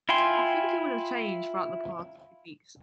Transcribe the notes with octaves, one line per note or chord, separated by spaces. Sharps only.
E4 F4 G5 G#5 C6